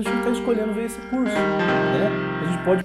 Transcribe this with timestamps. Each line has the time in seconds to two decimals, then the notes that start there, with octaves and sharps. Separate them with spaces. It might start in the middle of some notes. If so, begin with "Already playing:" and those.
0.05 G3 A#3
1.26 G#3
1.35 D#3 G3
1.59 F3
1.68 C3 D#3